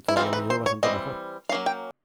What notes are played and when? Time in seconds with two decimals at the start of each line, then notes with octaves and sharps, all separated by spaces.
0.08 E4
0.16 E3 G3 C4 D#4 F4
0.33 B4
0.50 C5
0.66 C#5
0.83 E3 G3 C4 D#5
1.49 F#3 A#3 C#4 F5
1.66 G5